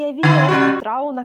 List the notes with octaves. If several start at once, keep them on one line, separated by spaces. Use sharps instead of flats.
D3 E4
C3 G3 F#4